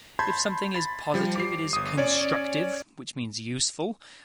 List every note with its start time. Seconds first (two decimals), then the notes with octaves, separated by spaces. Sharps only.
0.19 A5 B5 C6 G6 G#6
0.74 B5 A6
1.14 F3 G3
1.36 D6 C7
1.73 G1 D#6
1.97 C#4 C#5 D5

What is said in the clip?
If something is positive, it is constructive, which means useful,